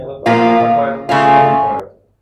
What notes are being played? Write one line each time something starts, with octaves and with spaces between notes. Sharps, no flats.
A#2 F3 A#3 F4
C#3 A3 C#4 F4